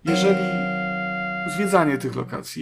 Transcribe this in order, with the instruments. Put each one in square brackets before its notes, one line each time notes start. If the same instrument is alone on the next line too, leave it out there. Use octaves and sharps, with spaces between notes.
[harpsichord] D#3 F#3 C4 [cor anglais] F5